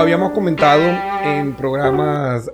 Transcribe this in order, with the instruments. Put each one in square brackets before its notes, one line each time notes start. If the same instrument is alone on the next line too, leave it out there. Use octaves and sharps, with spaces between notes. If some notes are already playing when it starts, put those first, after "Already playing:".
Already playing: [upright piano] D4
[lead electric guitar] G3
[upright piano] G4
F#4